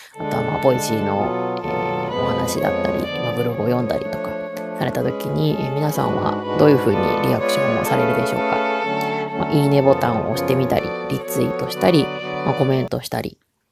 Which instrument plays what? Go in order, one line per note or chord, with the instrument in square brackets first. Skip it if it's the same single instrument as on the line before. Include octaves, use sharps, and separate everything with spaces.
[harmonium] D3 G#3 D4 [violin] A4
[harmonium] D3 G#3 D4
B2 F#3 B3 F4
[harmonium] B2 F#3 B3 F4 [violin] A4
[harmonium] F2 F3 G#3 B3 [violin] B4
[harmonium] F2 F3 G#3 B3 [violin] C#5
[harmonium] D3 F3 B3 [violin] D5
[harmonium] D3 F3 B3 [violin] C#5
[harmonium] F3 A3 D4
F3 A3 D4
[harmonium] G#3 C#4 G#4 [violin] B4
[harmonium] G#3 C#4 G#4 [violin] A4
[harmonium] G#2 G#3 D4 F#4 [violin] B4
[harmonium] G#2 G#3 D4 F#4 [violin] B4
[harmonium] G#3 B3 F4 B4 D5 [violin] A4
[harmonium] G#3 B3 F4 B4 D5 [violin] C#5
[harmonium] A3 C#4 G#4 B4 F5 [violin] A4
[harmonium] A3 C#4 G#4 B4 F5 [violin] A4
[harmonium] D3 F#3 A3 C#4
[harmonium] D3 F#3 A3 C#4 [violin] A4
[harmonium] F#2 C#3 F3 B3 F4
[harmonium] F#2 C#3 F3 B3 F4 [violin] C#5
[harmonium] F3 B3 F#4 A4 [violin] D5
[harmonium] F3 B3 F#4 A4 [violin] C#5
[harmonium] D3 F#3 B3 F#4 B4 [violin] D5
[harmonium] D3 F#3 B3 F#4 B4
F#3 A3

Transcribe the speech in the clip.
あとはまあボイシーのえー、お話だったり、まあ、ブログを読んだりとかされた時に、えー、皆さんはどういうふうにリアクションをされるでしょうか？まあ、いいねボタンを押してみたり、リツイートしたり、まあ、コメントしたり。